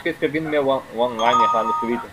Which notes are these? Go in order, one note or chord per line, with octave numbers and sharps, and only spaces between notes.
D6
A#5
D#6
A#5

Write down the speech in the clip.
que eu escrevi no meu online lá no Twitter,